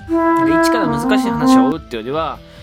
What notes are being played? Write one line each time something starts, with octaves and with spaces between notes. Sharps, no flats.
E4
E4
A#3
C4
A#3
C4